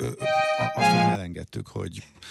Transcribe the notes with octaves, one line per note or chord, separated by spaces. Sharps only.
D#5 G5
A#2 F3 G#3 F5 G#5